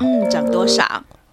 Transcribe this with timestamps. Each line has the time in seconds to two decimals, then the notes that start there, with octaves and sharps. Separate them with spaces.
0.03 E5
0.13 D5
0.22 A#3 C5
0.48 A#3 A#4
0.65 G4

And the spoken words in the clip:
嗯，涨多少？